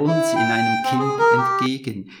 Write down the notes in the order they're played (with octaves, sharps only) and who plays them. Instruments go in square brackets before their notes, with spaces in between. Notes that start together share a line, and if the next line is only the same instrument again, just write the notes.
[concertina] E4
G5
C4
G#4
A#4
G4